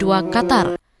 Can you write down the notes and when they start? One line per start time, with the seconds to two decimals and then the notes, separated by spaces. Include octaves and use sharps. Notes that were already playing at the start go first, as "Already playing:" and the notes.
Already playing: E3
0.25 F#3
0.41 F3